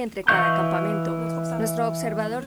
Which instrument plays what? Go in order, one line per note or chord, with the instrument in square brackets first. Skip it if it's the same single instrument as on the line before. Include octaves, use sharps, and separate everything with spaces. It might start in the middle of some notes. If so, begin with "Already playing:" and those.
[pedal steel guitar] E3 D#5 F5 C#6 G6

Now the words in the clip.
entre cada campamento. Nuestro observador